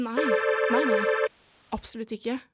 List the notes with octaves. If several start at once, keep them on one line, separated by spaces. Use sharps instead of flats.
A4 C5 D5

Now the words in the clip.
Nei. Nei, nei. Absolutt ikke.